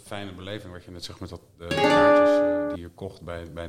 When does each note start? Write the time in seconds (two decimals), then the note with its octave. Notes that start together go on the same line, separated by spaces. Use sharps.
1.71 C#5
1.77 G#4
1.84 D4
1.90 D5